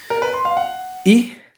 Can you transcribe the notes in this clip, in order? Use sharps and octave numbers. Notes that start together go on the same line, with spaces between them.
A#4
B4
C6
F5
F#5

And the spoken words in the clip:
Y